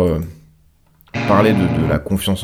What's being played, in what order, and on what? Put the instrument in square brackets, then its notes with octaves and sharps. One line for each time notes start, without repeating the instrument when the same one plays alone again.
[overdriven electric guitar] A#2 C#3